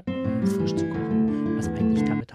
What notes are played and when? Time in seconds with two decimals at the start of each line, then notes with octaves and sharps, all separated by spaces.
0.07 C4
0.24 A2
0.42 G3
0.60 E3
0.77 E4
0.94 D2
1.11 A3
1.28 D3
1.46 E4
1.63 E2
1.80 A3
1.97 D3